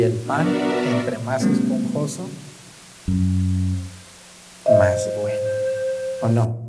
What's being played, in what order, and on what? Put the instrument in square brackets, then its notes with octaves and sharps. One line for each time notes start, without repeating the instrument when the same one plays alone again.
[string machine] B3 D4 F#4 A#4 D5 E5
[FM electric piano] D3 F3 G3 A3 B3 C#4
[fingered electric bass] F#2
[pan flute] C5 [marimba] D#5 E5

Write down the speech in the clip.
el pan, entre más esponjoso, más bueno. ¿O no?